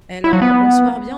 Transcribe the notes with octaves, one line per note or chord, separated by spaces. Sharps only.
E4
F#3
B3